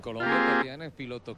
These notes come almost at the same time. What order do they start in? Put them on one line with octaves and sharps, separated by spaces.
F4 G4 A#3 G#4 C4